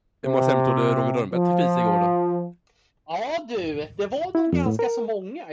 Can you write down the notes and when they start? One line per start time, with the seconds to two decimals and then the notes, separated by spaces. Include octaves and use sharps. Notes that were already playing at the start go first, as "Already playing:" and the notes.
0.25 C3
1.33 F3
4.35 E4
4.53 F2
4.66 A2
4.79 A#4